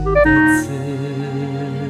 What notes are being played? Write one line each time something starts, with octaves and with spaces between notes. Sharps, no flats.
G4
D5
D#4